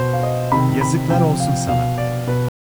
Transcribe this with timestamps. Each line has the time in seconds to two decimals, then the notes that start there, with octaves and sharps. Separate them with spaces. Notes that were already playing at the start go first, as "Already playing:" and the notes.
Already playing: B2 C5
0.13 F5
0.23 D#5
0.52 C3 D#3 B5
0.81 B5
1.10 C3 F3 G5
1.40 F5
1.69 B2 F5
1.98 D5
2.27 B2 B4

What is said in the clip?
Yazıklar olsun sana.